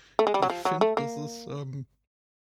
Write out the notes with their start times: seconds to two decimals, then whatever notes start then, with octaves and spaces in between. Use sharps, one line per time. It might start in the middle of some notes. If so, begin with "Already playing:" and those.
0.19 A3
0.27 G#3
0.34 G3
0.42 F#3
0.50 F3
0.65 F#3
0.81 A3
0.97 A#3